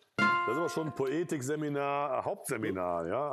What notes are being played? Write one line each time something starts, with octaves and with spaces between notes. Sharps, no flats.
F4 F5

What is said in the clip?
Das ist aber schon ein Poetikseminar, Hauptseminar, ja.